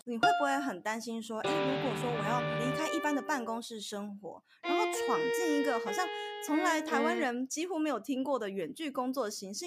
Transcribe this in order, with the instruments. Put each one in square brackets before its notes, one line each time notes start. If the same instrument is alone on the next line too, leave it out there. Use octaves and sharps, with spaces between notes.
[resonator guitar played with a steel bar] F5
[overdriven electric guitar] D#2 D3 [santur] G3
[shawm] D5
[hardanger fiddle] F4
A#4
G#4
D#4
A#3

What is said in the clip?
你会不会很担心说，诶，如果说我要离开一般的办公室生活，然后闯进一个好像从来台湾人几乎没有听过的远距工作形式？